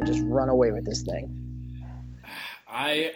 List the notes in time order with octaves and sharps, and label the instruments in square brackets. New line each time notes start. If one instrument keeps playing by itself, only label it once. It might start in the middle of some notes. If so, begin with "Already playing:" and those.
[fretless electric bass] B1 [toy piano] D#4